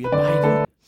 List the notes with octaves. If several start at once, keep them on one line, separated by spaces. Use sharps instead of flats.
B4
D3 D5
B4
A3 A4